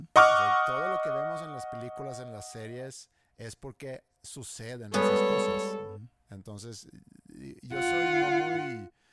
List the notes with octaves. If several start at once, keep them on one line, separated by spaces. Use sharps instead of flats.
D#5 F#5 C#6 D6 F6
G3 G#3 B3 G#4 A4 C#5
F4 F#5